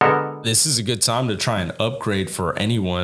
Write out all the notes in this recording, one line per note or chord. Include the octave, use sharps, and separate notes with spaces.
B2 D3 G#3 B3 A4 A#4